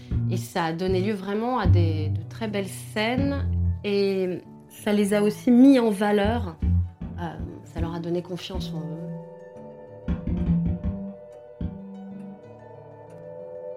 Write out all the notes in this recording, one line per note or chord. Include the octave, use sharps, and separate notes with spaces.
A#2
A#2
G2
F2
F2
F2
F2
D3
D3
E3
G3
F3
F3
E3
F3
G3
G3